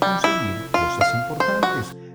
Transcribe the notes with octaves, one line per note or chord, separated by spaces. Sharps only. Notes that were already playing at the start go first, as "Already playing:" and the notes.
G3
E4
F4
F5
C5
F#4